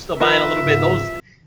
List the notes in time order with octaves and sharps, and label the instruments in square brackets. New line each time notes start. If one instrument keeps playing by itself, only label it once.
[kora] F3 A#4 B4 [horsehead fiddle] E5
[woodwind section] G#2 C#3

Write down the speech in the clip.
still buying a little bit. Those,